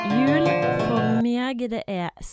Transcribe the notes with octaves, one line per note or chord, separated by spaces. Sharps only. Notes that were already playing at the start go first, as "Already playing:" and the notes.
Already playing: A3 F4
D3
D3
F3
B2
A3
B2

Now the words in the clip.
Jul for meg, det er,